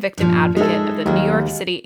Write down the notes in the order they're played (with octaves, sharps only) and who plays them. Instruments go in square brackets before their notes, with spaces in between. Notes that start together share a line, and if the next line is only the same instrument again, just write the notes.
[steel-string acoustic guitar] G2 A#2 F3
[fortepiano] G#3 A4 [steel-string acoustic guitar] D#4 G#4 E5
[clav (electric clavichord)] D#2 [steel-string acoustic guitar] F#3 A#3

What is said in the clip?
victim advocate of the New York City